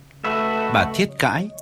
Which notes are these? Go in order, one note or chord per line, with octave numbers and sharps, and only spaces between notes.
A3 F#4 B4 E5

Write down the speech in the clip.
Bà Thiết cãi.